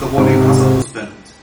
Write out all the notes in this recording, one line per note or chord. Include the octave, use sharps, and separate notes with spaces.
G#2 C3